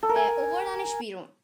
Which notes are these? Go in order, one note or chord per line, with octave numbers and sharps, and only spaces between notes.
A4
A#4
G#5